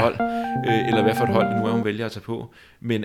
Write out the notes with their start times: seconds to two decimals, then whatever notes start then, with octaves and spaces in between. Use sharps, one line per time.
0.20 A#3 F5
0.44 G5
0.56 C3
0.68 G5
0.93 A#3 G5
1.17 G5
1.29 G3
1.41 F5
1.66 A#3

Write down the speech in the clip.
hold, øh, eller hvad for et hold det nu er, hun vælger at tage på, men